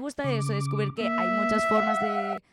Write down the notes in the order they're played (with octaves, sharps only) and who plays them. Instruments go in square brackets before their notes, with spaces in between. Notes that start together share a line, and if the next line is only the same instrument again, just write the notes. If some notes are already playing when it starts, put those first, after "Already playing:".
[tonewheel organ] C#3 D6
[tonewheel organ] A#3 [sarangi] E5
[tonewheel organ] F5 F#5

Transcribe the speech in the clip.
gustado eso, descubrir que hay muchas formas de,